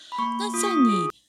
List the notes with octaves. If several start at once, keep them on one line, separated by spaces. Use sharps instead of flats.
B5
A#3 C#6
F4 D#6
C#6
D#6
G#4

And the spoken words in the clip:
那在你